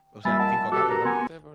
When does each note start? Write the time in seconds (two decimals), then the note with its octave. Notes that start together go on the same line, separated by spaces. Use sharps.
0.25 G3 A#3 F4 E5 G#5 B5 A6
0.39 D#5 F#5 A5
0.72 F#4 G4 A4 B4 D6
0.90 A#4 A#5
1.05 B3 F#5 G#5 C6